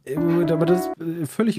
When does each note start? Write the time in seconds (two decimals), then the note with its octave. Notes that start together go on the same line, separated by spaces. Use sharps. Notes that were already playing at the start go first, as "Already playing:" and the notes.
0.17 D4
0.43 E4
0.67 F#4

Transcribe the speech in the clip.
Äh, Aber das ist äh, völlig.